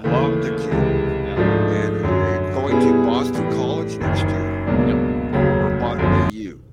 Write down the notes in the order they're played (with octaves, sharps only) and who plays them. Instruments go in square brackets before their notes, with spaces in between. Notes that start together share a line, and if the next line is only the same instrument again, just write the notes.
[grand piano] D#2 C#3 E3 A3
C#2 C3 E3
G#2 F3 A3 D4 F4
F#2 D3 F#3
B2 G3 B3 E4 G#4
A2 E3 G3
F#1 F#2 D#3
C#2 B2 F#3 A#3 D4
F1 D#2 C#3 F#3
G1 F#2 D3 F3